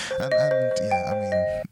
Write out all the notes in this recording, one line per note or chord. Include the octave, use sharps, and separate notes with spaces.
C5
D#5
C5
C5
G5
C5
D#5